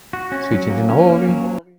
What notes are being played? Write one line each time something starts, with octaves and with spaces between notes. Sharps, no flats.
F#4
C#4
F#3
A#3
C#4
A#3
F#3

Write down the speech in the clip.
sõitsin sinna hoovi,